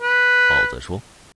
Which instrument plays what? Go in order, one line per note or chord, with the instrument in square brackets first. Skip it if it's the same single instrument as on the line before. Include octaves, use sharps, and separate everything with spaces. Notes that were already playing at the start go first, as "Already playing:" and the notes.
[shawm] B4